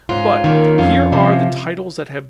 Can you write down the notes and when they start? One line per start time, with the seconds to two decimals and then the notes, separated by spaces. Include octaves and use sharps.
0.09 G#2 C#4 F4
0.44 D#3 A#3
0.78 F2 C#4 F4
1.12 C3 F3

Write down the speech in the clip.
But here are the titles that have